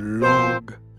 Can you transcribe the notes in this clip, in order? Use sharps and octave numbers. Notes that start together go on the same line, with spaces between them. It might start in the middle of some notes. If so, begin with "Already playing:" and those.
A#2 F3 C4 C5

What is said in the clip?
longue